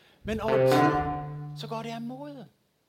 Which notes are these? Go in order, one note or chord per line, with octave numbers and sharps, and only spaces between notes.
B2
C3
D3
D3